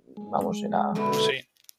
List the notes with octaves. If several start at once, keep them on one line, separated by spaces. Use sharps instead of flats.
G#3
B2 D3 A3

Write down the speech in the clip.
vamos, era Pues sí,